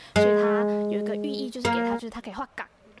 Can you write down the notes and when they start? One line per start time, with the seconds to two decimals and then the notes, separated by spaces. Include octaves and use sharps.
0.16 G#3
1.65 A#3